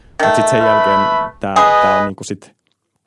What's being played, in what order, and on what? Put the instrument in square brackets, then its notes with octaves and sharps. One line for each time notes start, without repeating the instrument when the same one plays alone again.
[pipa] D#3 A3
[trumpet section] B4 E5 B5
[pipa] G#4 [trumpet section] B4 D#5